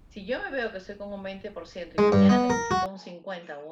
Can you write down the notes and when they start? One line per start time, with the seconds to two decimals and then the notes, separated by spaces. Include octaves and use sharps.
1.98 G#3
2.12 G2
2.29 B3
2.50 A#4
2.71 F#4